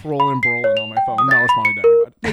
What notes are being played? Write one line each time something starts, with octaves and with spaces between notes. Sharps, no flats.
B5
C7
C#5
F7
G5
D#6
A6
B5
C#7
A#4